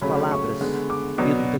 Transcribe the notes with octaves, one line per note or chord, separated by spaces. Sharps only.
C#3 F#3 A3 C#4 B5
C#6
D3 G#3 B3
D6
B2 F#3 B3 D4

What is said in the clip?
palavras, Pedro está